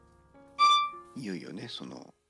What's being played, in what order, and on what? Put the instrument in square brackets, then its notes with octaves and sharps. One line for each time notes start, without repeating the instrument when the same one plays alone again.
[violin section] D6